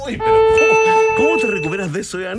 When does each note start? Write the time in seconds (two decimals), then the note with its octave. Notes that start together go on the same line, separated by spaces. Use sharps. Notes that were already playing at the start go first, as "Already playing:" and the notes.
0.21 A4
0.58 E7